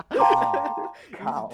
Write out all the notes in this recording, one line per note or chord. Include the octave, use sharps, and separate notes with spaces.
F5 G5 A5 A#5 C6 D6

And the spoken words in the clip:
no cows.